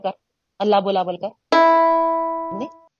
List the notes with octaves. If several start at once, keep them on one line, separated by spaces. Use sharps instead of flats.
E4